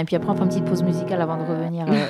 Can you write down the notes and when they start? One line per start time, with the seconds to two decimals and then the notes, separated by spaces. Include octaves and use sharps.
0.12 E2 B2 D3 G#3
1.25 B3 C4 D#4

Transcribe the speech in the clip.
Et puis après, on fait une petite pause musicale avant de revenir